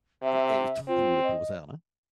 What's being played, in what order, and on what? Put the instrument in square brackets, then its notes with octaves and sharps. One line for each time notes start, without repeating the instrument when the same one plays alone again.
[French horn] C3 [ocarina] E5
[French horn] C4 [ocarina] F4
[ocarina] D#5